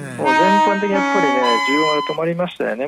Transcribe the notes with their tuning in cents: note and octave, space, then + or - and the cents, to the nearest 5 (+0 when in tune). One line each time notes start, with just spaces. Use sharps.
D#4 +10
C#4 +15
B5 +45